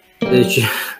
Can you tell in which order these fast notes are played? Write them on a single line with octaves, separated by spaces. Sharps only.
A#3 G3 F#3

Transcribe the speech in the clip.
deci